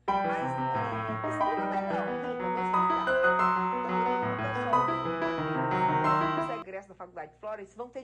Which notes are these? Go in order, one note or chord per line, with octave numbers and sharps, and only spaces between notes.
G3 G5 B5
E3
C3
C3
A2
A2
A2
D#4
D#4 G5 B5
G3
G3
E3
B3
B3
F#3
F#3
F#3 B5 D#6
E4
C4 F#6
F#3 D#6 F#6
F#3 C6 E6
F#3
B3
F#3
B3
A2
A2
B3
C3 B5 D#6
E4
E3
E4
D#3
C3
F#3
D#3
D#3 C6 E6
E4
E4